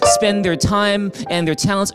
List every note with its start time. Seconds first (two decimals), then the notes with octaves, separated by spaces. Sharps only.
0.02 D5 F5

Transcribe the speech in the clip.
spend their time and their talents,